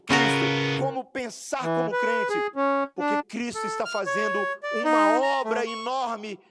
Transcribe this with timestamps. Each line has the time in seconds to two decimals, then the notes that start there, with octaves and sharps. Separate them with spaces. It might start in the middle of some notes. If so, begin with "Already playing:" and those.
0.10 A2 C#3 B3 F4 F#4 A#4
1.62 E3
1.92 B4
2.30 G#4
2.56 C#4
2.99 D4
3.55 A4
3.85 F6
4.06 C#5
4.63 D5
4.84 D#4
5.22 A#5
5.45 A3
5.67 C#6